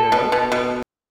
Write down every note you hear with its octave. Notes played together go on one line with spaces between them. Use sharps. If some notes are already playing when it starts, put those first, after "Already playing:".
Already playing: A4
B2
B2
B2